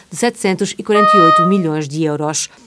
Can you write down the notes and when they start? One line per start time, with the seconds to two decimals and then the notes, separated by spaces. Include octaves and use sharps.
0.95 D#5